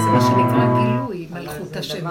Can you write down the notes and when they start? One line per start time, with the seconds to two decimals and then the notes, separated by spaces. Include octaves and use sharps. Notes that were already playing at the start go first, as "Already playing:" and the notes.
Already playing: A2 B5
0.13 B2
0.55 B2